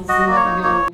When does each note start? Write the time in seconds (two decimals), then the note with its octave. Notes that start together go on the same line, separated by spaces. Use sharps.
0.08 F#4 D#5
0.27 A#3 D5
0.36 C#5
0.45 D#4
0.63 A#3 C#5